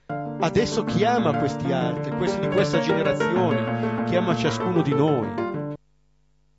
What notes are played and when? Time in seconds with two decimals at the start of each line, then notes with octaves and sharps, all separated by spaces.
0.09 D3 F5
0.25 A#3
0.40 G3
0.56 D3
0.72 A3
0.87 A#2
1.02 A3
1.18 A#2
1.33 D3 F5
1.49 A#3
1.65 F3
1.81 D3
1.97 D3
2.12 A#3
2.27 G3
2.43 D3
2.52 C#5
2.58 D3 D5
2.73 A#3 C#5
2.89 G3 A#4
3.04 D3 C#5
3.20 A3 A#4
3.36 A#2
3.51 A3 C#5
3.67 A#2
3.83 A3
3.98 A#2
4.14 A3
4.29 A#2
4.45 A2 A#4
4.60 A3 A4
4.76 E3 G4
4.92 A2 A4
5.07 D3 A4
5.22 A#3
5.38 G3 F4
5.54 D3